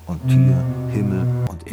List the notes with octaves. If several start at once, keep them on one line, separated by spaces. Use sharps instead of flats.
C3
B2